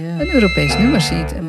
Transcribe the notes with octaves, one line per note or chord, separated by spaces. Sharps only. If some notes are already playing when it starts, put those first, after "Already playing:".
C2 E6 C7
D2 A#3 D#7
C2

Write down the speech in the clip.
een Europees nummer ziet en Ja.